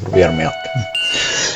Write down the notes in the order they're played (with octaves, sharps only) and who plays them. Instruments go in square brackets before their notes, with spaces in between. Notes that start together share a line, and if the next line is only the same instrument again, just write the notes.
[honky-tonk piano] E5 [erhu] F#5
[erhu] F#6 [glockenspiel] F7